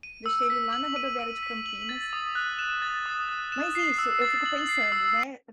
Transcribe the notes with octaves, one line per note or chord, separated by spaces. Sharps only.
D#7
E6
B6
F#7
D#7
E6
B6
F#7
A6
D#6
F#6
E7
A6
D#6
F#6
E7
C7
E6
A6
F#7
C7
E6